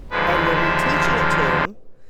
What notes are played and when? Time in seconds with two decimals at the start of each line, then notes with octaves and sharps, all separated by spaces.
0.11 D#2 D3 F3 G#3 B4
0.57 E5
1.01 F5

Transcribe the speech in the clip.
and you're reteaching it to them,